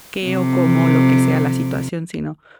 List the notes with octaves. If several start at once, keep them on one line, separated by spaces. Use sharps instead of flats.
F2 C3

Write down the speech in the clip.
qué o cómo, lo que sea la situación, sino